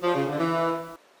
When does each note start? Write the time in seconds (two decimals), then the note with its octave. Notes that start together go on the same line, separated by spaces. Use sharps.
0.03 F3
0.15 C#3
0.27 D3
0.39 E3